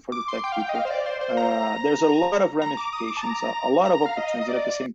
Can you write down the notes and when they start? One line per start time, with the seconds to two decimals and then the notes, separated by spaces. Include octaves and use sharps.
0.12 D6
0.28 C6
0.44 G5
0.52 F5
0.59 G5
0.69 D#5
0.75 F5
0.85 C5
0.90 D5
1.06 C5
1.21 C5
1.37 A#5
2.62 A#5
2.77 D6
2.93 D#6
3.08 D6
3.17 A5
3.24 A#5
3.86 A#5
4.06 F5
4.17 D#5
4.41 D#5
4.48 D5